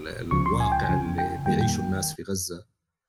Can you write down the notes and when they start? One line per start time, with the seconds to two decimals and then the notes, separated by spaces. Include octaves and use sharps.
0.31 C#2 C#3 F3 C#6
0.46 C6
0.60 G#5
0.72 G5
0.84 G#5
0.89 F2 C#3 F3
1.18 G5
1.46 F2 D#3 G3 A#3 G5
1.61 G5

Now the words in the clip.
الواقع اللي بيعيشه الناس في غزة